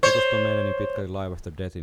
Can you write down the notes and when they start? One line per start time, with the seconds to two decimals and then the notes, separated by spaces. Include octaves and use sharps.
0.03 C5 C#5